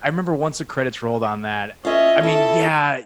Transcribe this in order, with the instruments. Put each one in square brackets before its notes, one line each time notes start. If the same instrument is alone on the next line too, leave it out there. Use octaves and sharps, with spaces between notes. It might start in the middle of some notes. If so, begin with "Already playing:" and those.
[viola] C#4 D#5 [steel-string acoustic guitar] F4 E5
[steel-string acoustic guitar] E4 [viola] A4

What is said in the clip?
i remember once the credits rolled on that i mean yeah